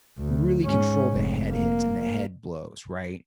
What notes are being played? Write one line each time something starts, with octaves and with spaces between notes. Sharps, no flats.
D2
G#2 C#4
F1
A#3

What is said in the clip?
really control the head hits and the head blows, right?